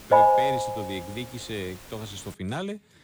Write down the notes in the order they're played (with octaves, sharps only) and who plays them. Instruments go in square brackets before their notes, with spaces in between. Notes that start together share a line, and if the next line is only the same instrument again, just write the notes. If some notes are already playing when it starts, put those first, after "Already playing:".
[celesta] C5 D#5 G#5 B5